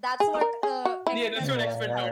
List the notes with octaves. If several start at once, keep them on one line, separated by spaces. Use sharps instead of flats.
G#4
A#4
G#4
F#4
E4